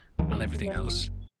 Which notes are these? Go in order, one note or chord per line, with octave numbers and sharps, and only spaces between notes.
C#2 D#3 F3
D#2
F#1